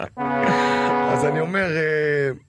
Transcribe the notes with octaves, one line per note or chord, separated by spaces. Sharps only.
C#3 B3